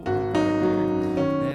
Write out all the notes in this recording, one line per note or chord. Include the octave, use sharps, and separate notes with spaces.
G#1 F#4
F#3 D#4
F#3
F#2
D#3 C#4